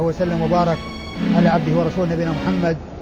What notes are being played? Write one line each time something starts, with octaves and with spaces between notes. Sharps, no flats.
E3 A3
C#6
E3 F3 G#3 A3 B3 C#4
F#2 B3
G3 C#4 A#4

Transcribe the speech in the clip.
وسلم وبارك على عبده ورسوله نبينا محمد